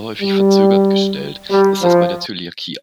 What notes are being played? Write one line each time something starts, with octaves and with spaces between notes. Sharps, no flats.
G3
G3
F3